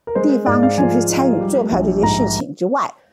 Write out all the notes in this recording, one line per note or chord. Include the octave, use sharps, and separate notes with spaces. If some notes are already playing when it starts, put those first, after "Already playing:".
A#4
G#3 C5
G#2 D5
F5
F3 G#5
D#4
G3
A#1
G#2 A#5